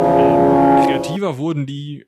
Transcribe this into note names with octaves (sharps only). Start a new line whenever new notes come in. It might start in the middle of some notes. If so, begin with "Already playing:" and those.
Already playing: E2 C#3 F3
C#4